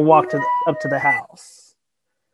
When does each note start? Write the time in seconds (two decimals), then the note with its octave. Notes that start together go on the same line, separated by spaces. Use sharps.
0.08 F#4
0.26 D#5
0.38 B5
0.71 D#5
1.00 B6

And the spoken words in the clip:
walk to the, up to the house.